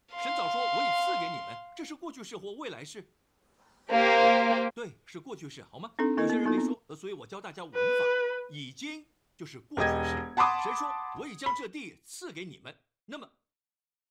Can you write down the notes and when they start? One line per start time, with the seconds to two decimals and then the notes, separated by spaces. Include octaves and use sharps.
0.14 F5 C6
3.92 A#3 G4 C5
5.99 C4 D4 D#4 A4
6.17 A#3 E4 A4 A#4 D#5
6.30 B3
6.46 B3 D#4 F4 A4
6.58 C4
7.74 B4
9.77 E1 G4 D#5 G#6
10.37 F#5 A5 B5 C6 D6 D#6
11.46 B5